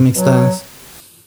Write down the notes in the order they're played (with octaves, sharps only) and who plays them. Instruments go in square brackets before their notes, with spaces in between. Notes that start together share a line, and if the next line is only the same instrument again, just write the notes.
[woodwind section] B2 F#3